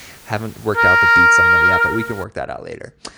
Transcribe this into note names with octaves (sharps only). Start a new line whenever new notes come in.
A#4